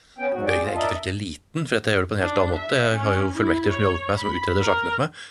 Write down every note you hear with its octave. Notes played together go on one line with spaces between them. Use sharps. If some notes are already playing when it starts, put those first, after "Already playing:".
B3 C#4 G5
G#2 F#3 F#4
G#4 D5 G5
F4
D4 A#4 D#5 E5 A5
D4
E5
C#4
E4
C#5
B5
A#4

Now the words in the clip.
Bøygen er egentlig fryktelig liten, for jeg gjør det på en helt annen måte. Jeg har jo fullmektiger som jobber for meg, som utreder sakene for meg.